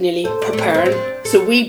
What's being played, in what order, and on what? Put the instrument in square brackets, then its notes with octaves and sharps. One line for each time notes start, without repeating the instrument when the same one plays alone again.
[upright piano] A4 [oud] C5
[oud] D5
A3
C4
[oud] C4 [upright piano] C5
[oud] C4
D4
A4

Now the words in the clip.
nearly preparing. So we